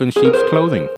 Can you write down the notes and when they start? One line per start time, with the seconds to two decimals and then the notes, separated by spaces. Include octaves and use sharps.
0.16 G#4
0.25 A#4
0.33 C5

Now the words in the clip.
in sheep's clothing,